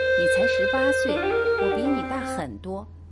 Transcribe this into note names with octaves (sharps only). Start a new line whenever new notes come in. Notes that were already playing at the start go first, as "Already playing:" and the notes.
Already playing: C5
C5
D4
F4
G4
A#4
A#4
G4
D4
C4
C4
C4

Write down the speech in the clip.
你才十八岁，我比你大很多。”